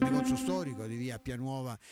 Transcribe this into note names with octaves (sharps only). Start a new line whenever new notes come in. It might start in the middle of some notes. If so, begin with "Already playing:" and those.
C4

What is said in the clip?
negozio storico di via Pianuova